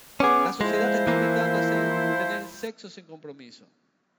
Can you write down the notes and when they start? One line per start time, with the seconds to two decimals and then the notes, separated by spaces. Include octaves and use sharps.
0.20 B3 C#4 G#4 D6
0.61 F3 G#3 E4 C5
1.07 E3 A#3